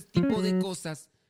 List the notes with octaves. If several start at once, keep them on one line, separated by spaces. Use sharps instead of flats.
F3
C#4
A#3
F#3